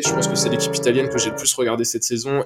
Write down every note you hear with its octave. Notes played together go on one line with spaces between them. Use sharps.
C#3 E3 G3 G4 A#4
A4 C#5
A4 C#5
C#5
A#4 D5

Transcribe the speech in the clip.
Je pense que c'est l'équipe italienne que j'ai le plus regardé cette saison.